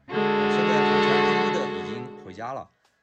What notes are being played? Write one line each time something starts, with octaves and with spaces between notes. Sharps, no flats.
D3 G#3 F#4 A4